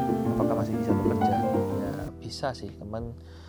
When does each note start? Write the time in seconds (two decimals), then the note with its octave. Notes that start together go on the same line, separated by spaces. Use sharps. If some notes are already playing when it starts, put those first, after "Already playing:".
Already playing: C3 A#3 G5
0.09 A3
0.25 A#2
0.41 D4
0.57 A2
0.73 A#3
0.89 G2
1.05 A3
1.21 A2 F#5
1.32 G5
1.38 A#3
1.43 C5
1.53 G2 A#4
1.70 C4
1.85 D3